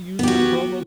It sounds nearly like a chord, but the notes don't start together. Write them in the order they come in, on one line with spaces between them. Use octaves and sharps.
B3 G4 F#4